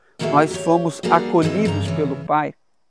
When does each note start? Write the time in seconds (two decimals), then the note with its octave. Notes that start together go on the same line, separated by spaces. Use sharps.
0.19 A2 D#3 A#3 F#4 G#4 E5
0.50 G4 C#5
1.03 G3 A#3 D4 F#4 G#4
1.42 D#3 E3 G#3 A3 C4
1.65 G2 C#3 A#5
1.85 C#3 E3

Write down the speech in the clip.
nós fomos acolhidos pelo Pai